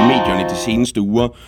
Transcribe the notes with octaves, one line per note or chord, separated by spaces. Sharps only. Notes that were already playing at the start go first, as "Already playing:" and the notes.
Already playing: F3 C4 D#4 F#4